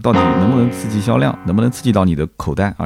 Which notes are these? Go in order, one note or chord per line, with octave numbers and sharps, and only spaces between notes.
F#2 C4 A#5 D#6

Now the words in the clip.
到底能不能刺激销量？能不能刺激到你的口袋啊？